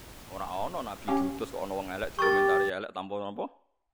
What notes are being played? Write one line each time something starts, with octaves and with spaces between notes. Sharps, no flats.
C#4 G4 F5
G4 A#4 C#6 D#6 G6 A6